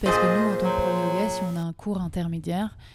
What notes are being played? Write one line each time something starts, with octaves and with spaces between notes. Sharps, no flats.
A#2 G#4 C5 D#5
F#3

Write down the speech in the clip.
Parce que nous, en tant que prof de yoga, si on a un cours intermédiaire